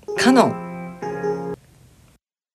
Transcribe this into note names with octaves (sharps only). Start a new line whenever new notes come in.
G#4
F3 C4 E4 G4
C#3 F3 A#3 C#4 G#4
G#4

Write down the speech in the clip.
カノン。